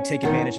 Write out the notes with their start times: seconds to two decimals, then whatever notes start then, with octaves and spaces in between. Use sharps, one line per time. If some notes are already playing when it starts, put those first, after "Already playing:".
Already playing: C#4
0.23 E2 D#3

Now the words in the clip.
take advantage